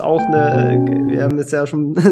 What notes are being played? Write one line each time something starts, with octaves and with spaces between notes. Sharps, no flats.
A3 G5
B2
B2
C#4
C#4
B2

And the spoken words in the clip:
auch eine, wir haben es ja schon